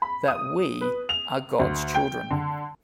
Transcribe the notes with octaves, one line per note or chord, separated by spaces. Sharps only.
B5
D#6
B4
F7
D2
G5
D3